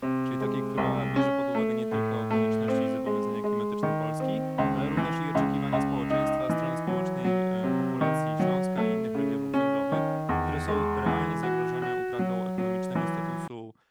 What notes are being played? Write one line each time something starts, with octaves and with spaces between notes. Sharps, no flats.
C3
G#3
C2
C#4
A3
A2
A3
C4
G#3
G#3
D#3
C4
C#2
E3
C#2
C#2
D#4
E3
F#3
F#3
C3
D#3
F#3
A3
C#3
C#4
D#3
E2
G#3
E3
F#4
F#4
F#3
F#3
E3